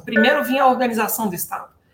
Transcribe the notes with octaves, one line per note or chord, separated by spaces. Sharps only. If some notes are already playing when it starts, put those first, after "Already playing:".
C#5 D5 F#6 A6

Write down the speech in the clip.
Primeiro vinha a organização do Estado,